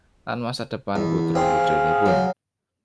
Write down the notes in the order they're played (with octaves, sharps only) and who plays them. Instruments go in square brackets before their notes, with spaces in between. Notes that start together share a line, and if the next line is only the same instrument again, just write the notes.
[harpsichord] E2
[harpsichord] C4 [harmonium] G#4 F5
[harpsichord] F#3